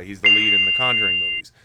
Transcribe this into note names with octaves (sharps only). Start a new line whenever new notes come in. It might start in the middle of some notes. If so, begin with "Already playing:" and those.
C7 F7